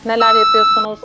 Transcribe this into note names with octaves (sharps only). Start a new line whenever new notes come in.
E6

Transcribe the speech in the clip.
Neler yapıyorsunuz?